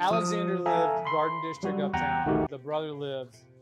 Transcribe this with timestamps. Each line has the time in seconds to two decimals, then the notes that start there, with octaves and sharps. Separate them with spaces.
0.11 F3 D#6
0.66 A4 E5 F5 G#5 A#5
1.05 B5 C6 C7
1.63 F#3 G3 F#4
1.93 E2 F#5 G5 A#5
2.25 A#1 D#3 A3 D#4 F#4 G4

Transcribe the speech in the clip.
Alexander lived Garden District uptown. The brother lived